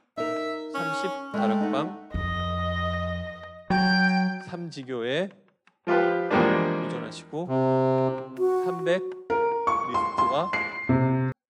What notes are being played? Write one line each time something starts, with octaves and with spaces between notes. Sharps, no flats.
D#4 A#4 E5
C#4
G#3 A3 G5
D#4 F#5
F2 D#5
F#3 G5
F3 F4 G4 B4
E2 F3 G3 G#3 A#3 D4
C3
F#4
A#4
C#6
C6
C6
C7
C3